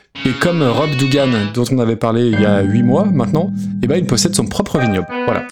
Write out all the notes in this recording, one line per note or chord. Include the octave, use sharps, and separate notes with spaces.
C#3
F#4
E3
A2 D#3 G3 A#3 G6 C7
D#5 G5
B3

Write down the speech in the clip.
Et comme Rob Dugan, dont on avait parlé il y a 8 mois maintenant, eh ben il possède son propre vignoble. Voilà.